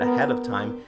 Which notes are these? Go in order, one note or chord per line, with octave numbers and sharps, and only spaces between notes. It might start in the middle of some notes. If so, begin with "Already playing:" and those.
B3 A#4